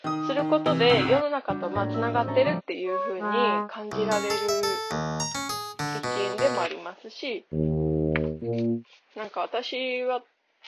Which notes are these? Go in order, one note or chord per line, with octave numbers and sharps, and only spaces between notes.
D#3 D#6
D#3
C3 E3
C#2 G#2 C3
G3 D4 F#4 G4
A2 A#3 A#6
E5
C4 D#5 E5
C#4 A4 A#5
F3 G3 A4 D5
C#5
G#3
C2
C#4
A4
E5
A4
D#2
A#5
C#4
G#4
D3
B2
B2
D#2
A#2